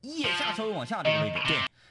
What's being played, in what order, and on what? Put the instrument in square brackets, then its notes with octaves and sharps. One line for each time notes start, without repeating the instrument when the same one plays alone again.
[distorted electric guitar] F3 [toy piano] C5
[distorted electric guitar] D#3 [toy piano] D#5
[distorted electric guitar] C3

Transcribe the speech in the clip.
腋下稍微往下这个位置，对，